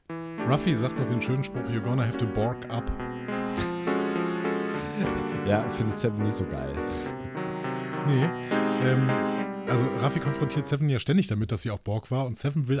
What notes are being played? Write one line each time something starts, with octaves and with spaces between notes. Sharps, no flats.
E3
A3 D4 G4
E3
A3 D4 G4
G3
A#3 C#4 F#4
G3
A#3 C#4 F#4
B2
G#3 C4
B2
G#3 C4
F3
G#3 C#4 F#4 A4
F3
G#3 C#4 F#4 A4
D3
G3 A#3 D4 F#4
D3
G3 A#3 D4 F#4
G#3
B3 D4 F#4 A#4
G#3
B3 D4 F#4 A#4
C3
D#3 F#3
C3
D#3 F#3
B2
G#3 C4 D#4 G4
B2
G#3 C4 D#4 G4
G3
C4 E4 G4 A#4
G3
C4 E4 G4 A#4
C#3